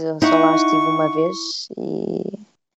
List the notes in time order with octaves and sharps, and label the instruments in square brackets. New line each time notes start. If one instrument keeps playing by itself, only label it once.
[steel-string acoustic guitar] D#4 F#5 [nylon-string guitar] E4 [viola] C#6